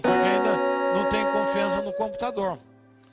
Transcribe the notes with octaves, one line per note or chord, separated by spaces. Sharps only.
B3 C#4 F#4 C#5 A#5